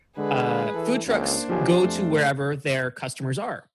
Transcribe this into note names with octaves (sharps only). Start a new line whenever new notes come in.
D3 G#3 G#4 B4
E3 A4
C#2 A#3 D4 C5
B1 F3 G4 G#5
F2 A3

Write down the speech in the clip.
uh, food trucks go to wherever their customers are.